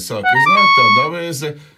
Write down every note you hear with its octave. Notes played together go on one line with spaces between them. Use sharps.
F#5
A#5
D6
C#6